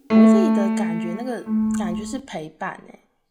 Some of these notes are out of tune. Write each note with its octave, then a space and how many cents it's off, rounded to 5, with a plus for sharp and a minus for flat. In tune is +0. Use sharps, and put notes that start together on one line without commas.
A3 +10
A3 -20